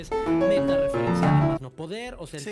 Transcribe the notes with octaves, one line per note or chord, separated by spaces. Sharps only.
A4
E3
C#5
C#3
C#5
A#2
F2
D2
E4